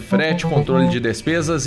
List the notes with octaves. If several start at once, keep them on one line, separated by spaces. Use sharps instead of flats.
G3
F3
E3
D3
F3